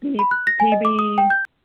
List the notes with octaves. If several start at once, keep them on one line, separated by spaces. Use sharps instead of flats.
B5
F#6
A#6
G#5
D#5
D6
D#6
G5
G6